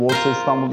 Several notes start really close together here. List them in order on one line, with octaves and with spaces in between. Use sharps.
C5 A#4 F4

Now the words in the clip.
Borsa İstanbul